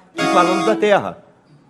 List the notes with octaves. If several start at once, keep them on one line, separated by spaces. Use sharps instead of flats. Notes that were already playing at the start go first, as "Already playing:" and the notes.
G#3 C#4 E4 F#4 F5 C#6 D#6